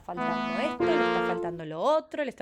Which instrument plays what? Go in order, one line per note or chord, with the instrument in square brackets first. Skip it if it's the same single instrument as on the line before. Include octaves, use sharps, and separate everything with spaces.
[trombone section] E3 B3 [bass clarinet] A3
[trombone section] F3 A#3 [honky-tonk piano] F4 [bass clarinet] A4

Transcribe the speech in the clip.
faltando esto, le está faltando lo otro.